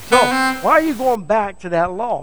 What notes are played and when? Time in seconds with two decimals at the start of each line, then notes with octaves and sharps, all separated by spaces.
0.12 B3
0.32 C4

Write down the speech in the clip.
So, why are you going back to that law?